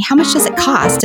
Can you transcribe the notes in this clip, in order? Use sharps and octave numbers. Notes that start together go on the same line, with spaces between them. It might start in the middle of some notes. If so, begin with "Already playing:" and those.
G#3 C#4
G3 A#3 G#4
F4 F5
C2 A3 C4 A#4 D5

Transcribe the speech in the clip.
How much does it cost?